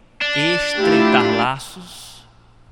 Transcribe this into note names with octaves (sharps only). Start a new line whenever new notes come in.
D4
A3 E4 F4 G4